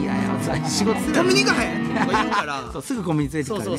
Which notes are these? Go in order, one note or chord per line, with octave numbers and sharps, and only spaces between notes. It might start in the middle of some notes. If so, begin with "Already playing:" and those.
Already playing: G3 B3 C#4
A2
A3
D#3
D#3
G2
F#3 B3 C#4
A3
D#3 A#3 C4
D#3
F#2 A3 B3
E3
A#3
C#3
A#3 C4
F#2
A3 B3